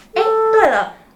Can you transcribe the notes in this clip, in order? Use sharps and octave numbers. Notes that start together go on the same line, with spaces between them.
A4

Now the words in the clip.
哎，对了。